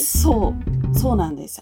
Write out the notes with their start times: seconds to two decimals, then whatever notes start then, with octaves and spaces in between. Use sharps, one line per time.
0.15 D#2
0.32 B3
0.43 B3
0.67 C3
0.84 C3
0.96 D2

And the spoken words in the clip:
そう。そうなんです。